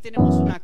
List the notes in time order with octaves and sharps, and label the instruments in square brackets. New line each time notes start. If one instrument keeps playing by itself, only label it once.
[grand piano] F#2 E3 B3